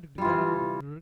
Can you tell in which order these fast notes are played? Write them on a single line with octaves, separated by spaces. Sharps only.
G3 F4 E3